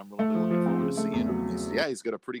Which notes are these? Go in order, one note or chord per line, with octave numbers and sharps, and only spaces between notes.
A3
F3
F3
C4
C#3
A3
E2
F#3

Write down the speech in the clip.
I'm really looking forward to seeing him." And they said, "Yeah, he's got a pretty